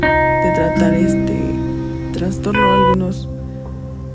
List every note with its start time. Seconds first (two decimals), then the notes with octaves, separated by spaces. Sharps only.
0.03 D#4
2.55 B4